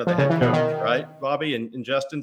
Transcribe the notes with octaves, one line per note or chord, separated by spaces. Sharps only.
F3
C#3
E3
B2
D#3